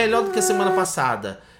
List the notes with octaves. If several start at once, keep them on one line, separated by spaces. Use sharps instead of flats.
G4
F#4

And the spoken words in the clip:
melhor do que a semana passada.